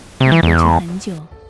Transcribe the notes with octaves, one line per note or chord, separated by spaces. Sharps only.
C3
E3
E2